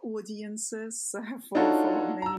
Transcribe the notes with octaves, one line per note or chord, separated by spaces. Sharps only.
D4 D#4 F4 F#4 A4 C#5
A#5 E6